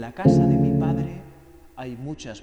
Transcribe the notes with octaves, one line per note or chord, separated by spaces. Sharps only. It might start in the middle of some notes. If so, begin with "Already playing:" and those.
D2 C#3 F3 A3 C#4